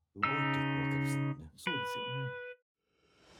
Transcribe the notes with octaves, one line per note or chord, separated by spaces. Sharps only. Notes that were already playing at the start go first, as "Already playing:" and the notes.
C#3 D#4 E6
B4